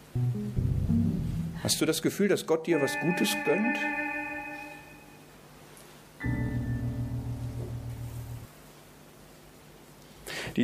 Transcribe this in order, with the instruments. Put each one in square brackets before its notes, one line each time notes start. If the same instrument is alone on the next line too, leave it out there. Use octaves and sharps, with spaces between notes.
[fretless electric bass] B2
G#3
F#1 B1 B2
G2 E3 A3 A#3
G2 F#3
E1 E3
[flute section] D4 G#5
[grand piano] D#1 B1 D4 A6 B6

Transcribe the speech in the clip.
Hast du das Gefühl, dass Gott dir was Gutes gönnt? Die